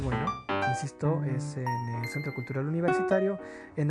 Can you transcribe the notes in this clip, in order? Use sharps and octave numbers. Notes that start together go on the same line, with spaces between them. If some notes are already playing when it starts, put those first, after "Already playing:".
A2
D6
G2
G5
D3
A#5
C7
F#4
D#5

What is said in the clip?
bueno. Insisto, es en el Centro Cultural Universitario, en